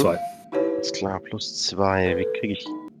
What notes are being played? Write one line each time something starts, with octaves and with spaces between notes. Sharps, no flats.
F5
D#4 E4 G4 B4 C#5
A4 B4
D#4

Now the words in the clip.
zwei. Alles klar, plus zwei. Wie kriege ich.